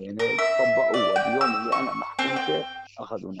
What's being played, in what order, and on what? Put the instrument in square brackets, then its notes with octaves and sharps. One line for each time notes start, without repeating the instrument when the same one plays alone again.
[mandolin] A#4
E5
D5
G5
E6
C#6
C4
G5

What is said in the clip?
يعني طبقوه بيوم اللي أنا محكمته أخذوني